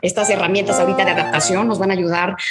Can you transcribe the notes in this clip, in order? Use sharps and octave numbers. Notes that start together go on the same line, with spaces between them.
G5
A#2 F5
C4 F5
A#2 A5
G5
A5
D#5
A#2 F5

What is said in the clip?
Estas herramientas ahorita de adaptación nos van a ayudar